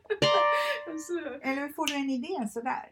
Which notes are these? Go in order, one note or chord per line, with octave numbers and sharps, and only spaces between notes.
D5 A#5 C6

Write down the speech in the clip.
alltså, Eller får du en idé sådär?